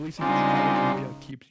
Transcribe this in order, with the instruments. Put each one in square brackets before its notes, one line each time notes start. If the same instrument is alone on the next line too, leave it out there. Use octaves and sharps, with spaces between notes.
[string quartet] C#3 G#3 D#4 [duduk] G3 [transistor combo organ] C4 D4 F4 [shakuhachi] G#5